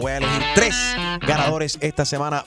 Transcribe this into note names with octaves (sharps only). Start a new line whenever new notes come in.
A2 A3
D4 A4
B3
F3
C#2
C3 D#3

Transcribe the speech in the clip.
Voy a elegir tres ganadores esta semana.